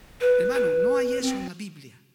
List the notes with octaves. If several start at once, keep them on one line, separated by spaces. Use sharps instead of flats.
B4
B4
C4